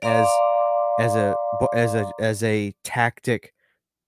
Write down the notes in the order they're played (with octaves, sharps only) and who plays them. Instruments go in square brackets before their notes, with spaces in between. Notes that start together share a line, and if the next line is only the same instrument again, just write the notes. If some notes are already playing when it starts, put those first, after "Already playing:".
[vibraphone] D5 F5 A#5 C6 D6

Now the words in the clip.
as as a as a as a tactic